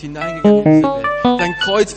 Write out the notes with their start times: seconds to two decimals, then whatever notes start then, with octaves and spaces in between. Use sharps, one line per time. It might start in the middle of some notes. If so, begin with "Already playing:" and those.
0.21 E5
0.44 G#3
0.66 D#3
0.84 C#4
1.04 D5
1.25 B3
1.39 A5
1.61 F#6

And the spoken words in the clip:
hineingegangen in diese Welt. Sein Kreuz